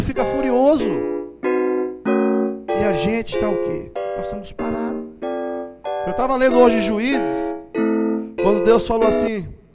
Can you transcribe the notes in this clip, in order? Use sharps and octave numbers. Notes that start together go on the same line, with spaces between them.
G4 C5 D#5 G#5
D4 F4 G#4 B4
C4 D#4 F#4 B4
A3 C#4 F#4 A#4 C#5
F4 A4 D5 G5
F4 G#4 C5
G4 B4 D5 F5
A#3 D#4 G4 A#4 C#5
C4 F4 A4 D5 G5
G4 B4 D5 F#5 A5
E4 G4 B4 E5
E4 G#4 C#5 F5 G#5
A3 C4 E4 A4
F4 A4 C5
B3 D#4 G#4 B4 E5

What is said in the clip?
fica furioso. E a gente está o quê? Nós estamos parados. Eu estava lendo hoje Juízes, quando Deus falou assim,